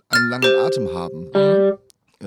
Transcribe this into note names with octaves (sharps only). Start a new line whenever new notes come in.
F6 A6
G4 C5
G3